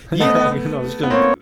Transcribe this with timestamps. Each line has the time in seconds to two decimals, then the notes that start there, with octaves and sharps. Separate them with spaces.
0.20 A3 B3 D#5
1.03 B3
1.10 A#3 C4 C#5